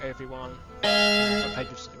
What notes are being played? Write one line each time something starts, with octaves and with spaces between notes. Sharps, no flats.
G#3 E5 F5